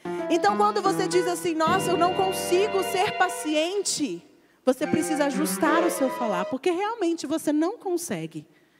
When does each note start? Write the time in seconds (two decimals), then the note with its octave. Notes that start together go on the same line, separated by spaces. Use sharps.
0.05 F3
0.19 E4
0.48 G#3
0.85 E3
1.13 B4
1.67 A#1 F2 D#3 G3 A#4 B4 F5
4.81 F3 G5 C#7
5.31 F#3 G3
5.64 E4 F4 A4 C5 C#5 D#5
5.94 D#5 B5